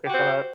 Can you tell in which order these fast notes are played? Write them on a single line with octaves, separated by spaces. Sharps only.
G4 F#4 C5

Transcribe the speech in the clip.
que estar a